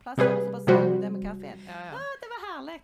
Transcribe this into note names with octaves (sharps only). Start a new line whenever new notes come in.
C3 G3 G#4 B4
C3 F3 G3 F#4 C5